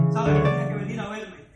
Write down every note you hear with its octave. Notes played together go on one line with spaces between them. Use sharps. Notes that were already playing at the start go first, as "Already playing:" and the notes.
Already playing: C#3 E3
D2 D3 F#3 D5
C#5
D5